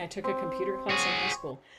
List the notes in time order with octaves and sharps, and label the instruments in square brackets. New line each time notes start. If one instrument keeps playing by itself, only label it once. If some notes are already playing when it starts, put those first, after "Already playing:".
[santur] C4
[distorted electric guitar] F#4 G#4 [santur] C#5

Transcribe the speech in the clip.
I took a computer class in high school.